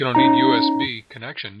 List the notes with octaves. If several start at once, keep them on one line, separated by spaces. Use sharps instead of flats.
C#4 D#4 A#5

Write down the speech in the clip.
you don't need USB connection,